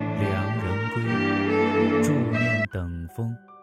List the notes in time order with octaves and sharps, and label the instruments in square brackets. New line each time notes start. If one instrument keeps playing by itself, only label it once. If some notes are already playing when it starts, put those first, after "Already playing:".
Already playing: [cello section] A2 E3 A3 D4
G4
A#4
G2 E3 A#3 D4 G4
A4
E5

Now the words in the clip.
良人归，祝念等风